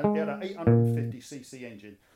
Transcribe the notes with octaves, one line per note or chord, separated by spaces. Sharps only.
G#3
A#2